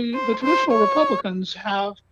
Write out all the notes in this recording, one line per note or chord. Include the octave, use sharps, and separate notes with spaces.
C5
C5
C#5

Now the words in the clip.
the traditional Republicans have